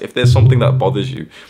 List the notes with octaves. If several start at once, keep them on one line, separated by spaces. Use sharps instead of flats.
B2
F#2
A2
C3